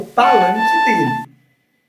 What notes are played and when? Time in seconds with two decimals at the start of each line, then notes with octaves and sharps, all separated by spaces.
0.21 F#5 A5
0.57 A5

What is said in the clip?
palanque dele.